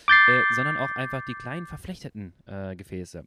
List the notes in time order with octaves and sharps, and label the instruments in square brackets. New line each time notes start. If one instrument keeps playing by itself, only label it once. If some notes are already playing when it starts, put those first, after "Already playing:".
[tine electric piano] D6 G6 A6 C7